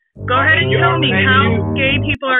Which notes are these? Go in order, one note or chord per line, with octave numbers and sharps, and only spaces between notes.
G1
C3
G2
D#2
G#1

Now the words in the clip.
Go ahead and, and tell me how you, gay people okay.